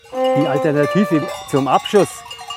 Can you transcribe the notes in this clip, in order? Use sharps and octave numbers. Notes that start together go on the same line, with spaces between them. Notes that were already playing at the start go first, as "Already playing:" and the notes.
C4
D5